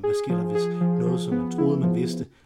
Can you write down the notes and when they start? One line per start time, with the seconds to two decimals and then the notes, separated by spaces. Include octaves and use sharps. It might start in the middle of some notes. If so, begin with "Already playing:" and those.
0.03 G#4
0.29 F3
0.55 G#4
0.81 F3
1.06 F3
1.31 B3
1.58 E4
1.83 F3